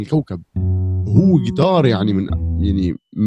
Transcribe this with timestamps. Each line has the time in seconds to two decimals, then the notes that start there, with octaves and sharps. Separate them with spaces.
0.56 F#2
1.16 F#3
2.30 E2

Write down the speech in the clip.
الكوكب. وهو جيتار يعني من يعني